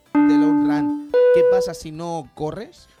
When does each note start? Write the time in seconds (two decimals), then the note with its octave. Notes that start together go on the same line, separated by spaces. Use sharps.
0.15 D4
1.14 B4